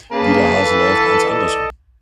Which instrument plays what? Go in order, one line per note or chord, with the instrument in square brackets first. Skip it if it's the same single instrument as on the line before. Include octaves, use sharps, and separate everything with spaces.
[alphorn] C#3 [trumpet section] A#3 [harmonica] B4 F5 A5
[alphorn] E3 [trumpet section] A4
[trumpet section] A4 D5 D#5